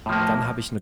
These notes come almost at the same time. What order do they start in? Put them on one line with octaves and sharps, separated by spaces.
A2 F3 A#3